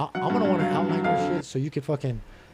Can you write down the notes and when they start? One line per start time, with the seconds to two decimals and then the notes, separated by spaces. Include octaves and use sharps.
0.15 F#3 F#5
0.30 G2
0.45 G2
0.60 F#3 F5
0.75 G2
0.89 F#3
1.04 F2 F5
1.19 D3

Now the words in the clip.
I'm gonna want to outline your shit so you can fucking